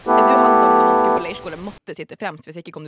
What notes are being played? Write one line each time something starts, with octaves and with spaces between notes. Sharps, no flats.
A3 B3 E4 G4 A4 B4